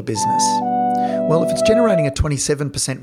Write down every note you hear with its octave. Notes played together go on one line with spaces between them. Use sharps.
B2 G3 B3 D4 A5
F#5
E5
E5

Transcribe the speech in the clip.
business? Well, if it's generating a 27%